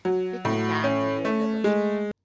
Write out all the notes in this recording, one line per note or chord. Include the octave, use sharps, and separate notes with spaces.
F#3
A2
C#4
A3
G#3